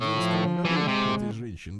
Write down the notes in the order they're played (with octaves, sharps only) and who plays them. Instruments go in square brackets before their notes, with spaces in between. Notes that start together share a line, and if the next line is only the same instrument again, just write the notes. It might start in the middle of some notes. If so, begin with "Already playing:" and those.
Already playing: [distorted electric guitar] A2
[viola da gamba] F3
[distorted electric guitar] E3
D3
[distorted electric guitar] C3 [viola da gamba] G#3